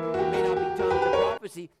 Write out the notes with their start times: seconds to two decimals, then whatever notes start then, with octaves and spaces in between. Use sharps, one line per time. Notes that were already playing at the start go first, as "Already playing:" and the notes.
Already playing: E3 A#3 E4
0.14 F#4
0.19 G4
0.34 F#4 A#4
0.57 G4
0.79 F#4 A#4
0.91 G4 B4
1.02 G4 B4
1.13 A#4 C#5